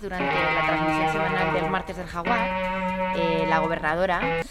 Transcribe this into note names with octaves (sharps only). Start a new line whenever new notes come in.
C#3
D#3
F#3
E3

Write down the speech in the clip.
durante la transmisión semanal del martes del Jaguar, eh, la gobernadora